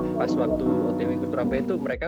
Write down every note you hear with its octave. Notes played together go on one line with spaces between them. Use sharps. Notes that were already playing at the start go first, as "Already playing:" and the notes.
Already playing: G2 D#3 F#3 B3
G2 D#3 F#3 B3
G2 D#3 F#3 B3
G2 D#3 F#3 B3
B2 G3 A#3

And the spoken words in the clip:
pas waktu OTW ke Surabaya itu mereka